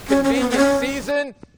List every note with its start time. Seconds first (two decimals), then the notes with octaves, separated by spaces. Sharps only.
0.09 C#4
0.24 C#4
0.34 C#4
0.40 B3
0.51 B3
0.57 C#4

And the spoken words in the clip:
convenient season,